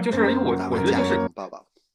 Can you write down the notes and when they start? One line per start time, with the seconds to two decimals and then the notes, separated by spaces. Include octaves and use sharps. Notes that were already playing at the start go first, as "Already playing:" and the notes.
Already playing: A#3
0.12 F#2 C5
0.20 A#4
0.27 C5
0.45 F#3
0.77 F#2 A#4
0.98 C#5
1.09 A#3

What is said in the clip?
嗯就是因为我我觉得就是能抱抱。